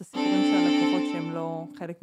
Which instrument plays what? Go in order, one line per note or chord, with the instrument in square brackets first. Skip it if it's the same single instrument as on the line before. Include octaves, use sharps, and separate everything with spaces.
[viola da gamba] C4 D4 A4